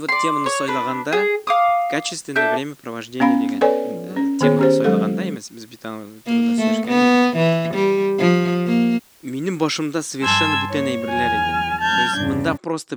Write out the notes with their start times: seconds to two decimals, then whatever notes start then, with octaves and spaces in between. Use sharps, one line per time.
0.09 D5 C6
0.46 C#5
0.68 D4 B4
1.12 G#4
1.47 F5 D6 D#6
2.36 D4 A4 E5 G6
3.20 B3 C#4 F5 B5
3.61 A4 B4 C#5 D5 G#5
4.16 C#4
4.41 D#3 B3 G#4 C#5
4.59 C#4 G4 C5
4.84 F#3 G#3 A4
6.26 A#3
6.58 A3
6.87 B3
7.36 E3
7.74 G3
8.18 F3
8.66 A#3
10.22 G2 G#5 A5 C6 E6 G#6
10.69 A#3 C#5
11.07 E2 G#5 F6
11.81 A5 F6 G6 G#6
12.17 E2 G2 C#3 D4